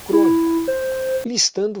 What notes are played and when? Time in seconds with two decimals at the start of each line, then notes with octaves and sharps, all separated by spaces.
0.12 E4
0.68 C5